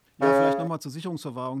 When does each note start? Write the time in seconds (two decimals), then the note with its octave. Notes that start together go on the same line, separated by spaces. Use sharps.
0.20 C#3